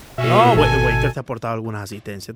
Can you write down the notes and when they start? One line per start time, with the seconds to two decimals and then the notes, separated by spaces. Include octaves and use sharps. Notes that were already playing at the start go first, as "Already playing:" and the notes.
0.18 B2 C#4 F#4 E5
0.57 G#1 A4 G#5